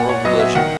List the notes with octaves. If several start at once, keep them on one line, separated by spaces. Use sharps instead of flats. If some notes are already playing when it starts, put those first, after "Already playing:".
Already playing: A#2 F#5
C#5
F#3 B3 D#5
E5
D#3 F#5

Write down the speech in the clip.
world religion